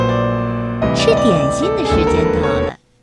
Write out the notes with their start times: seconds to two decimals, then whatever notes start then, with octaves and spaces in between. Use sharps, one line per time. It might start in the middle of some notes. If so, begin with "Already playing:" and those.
Already playing: A#1 A#2 F#3 B4 C5
0.09 D5
0.81 D2 C3 E3 G3 D#5
0.99 D5
1.12 D#5
1.17 D5
1.36 D5
1.62 A4
1.85 G#4
1.89 E1 D#2 D3 A4
2.07 A#4
2.17 A#4
2.25 B4
2.43 C#5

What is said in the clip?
吃点心的时间到了。